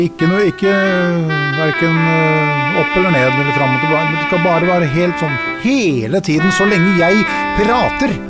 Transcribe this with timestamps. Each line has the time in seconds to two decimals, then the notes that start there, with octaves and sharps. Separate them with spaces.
0.20 F#4
0.64 F#4
0.85 G4
1.29 G4
1.52 G4
1.74 E4
1.96 D4
4.62 E4
4.84 E4
5.07 D4
5.29 E4
6.39 F#4
6.68 E4
6.98 E4
7.28 D4